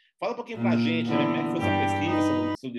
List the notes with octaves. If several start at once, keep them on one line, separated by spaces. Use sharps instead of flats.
A#2
D3 E3 B3
G2 G4
D#4 B4